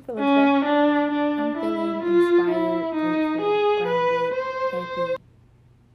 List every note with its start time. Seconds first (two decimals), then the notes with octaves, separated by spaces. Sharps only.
0.19 C#4
0.65 D4
1.11 D4
1.57 E4
2.03 F4
2.49 E4
2.95 D#4
3.42 G#4
3.87 B4
4.34 C5
4.79 C5